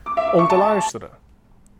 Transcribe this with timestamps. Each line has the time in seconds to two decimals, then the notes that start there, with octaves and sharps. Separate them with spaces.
0.06 D6
0.17 E5
0.28 D6
0.39 C#6
0.50 A5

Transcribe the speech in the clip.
om te luisteren.